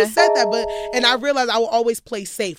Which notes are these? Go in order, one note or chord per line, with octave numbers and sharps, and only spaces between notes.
G#4 D#5 E5 A5 A#5